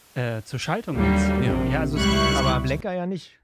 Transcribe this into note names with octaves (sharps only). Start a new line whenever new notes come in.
D#2 D3 F#3 G3 A#3
A#1 C3
C#2 G3 E4 C#6 F#6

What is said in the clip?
äh, zur Schaltung jetzt. Ja. Ja, also es gibt. Es Aber gibt, am Lenker ja nicht.